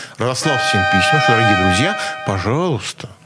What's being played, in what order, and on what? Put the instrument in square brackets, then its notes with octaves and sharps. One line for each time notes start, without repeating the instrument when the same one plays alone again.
[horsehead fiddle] D#5 G5